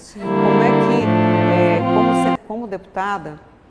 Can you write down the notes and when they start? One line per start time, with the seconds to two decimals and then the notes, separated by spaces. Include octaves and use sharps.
0.24 D3 G3 A#3 E4
1.03 A2 F3 A3 D4
1.82 F3 C4 F4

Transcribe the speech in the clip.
Sim. Como é que, é, como, como deputada,